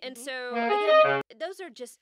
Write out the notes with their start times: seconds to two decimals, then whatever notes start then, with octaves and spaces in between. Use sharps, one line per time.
0.53 A#3
0.69 G#4
0.87 D#5
1.04 C#3